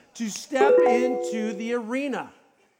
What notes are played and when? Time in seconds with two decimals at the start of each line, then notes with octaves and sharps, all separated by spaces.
0.61 G#4
0.69 B4
0.78 F4
0.86 F#5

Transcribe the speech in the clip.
to step into the arena.